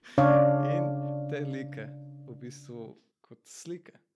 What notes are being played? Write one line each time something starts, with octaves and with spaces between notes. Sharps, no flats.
C#3 D4 C#5 D5 F5